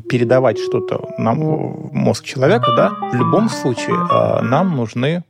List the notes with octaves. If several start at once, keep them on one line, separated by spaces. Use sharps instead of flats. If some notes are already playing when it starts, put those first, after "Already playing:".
F4
F#4
E5
D#3
B2
D5
G#3
G4
E3
C2
D4
D4
F3
C#5
G2
A#3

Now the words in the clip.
передавать что-то нам в мозг человека, да, в любом случае э, нам нужны,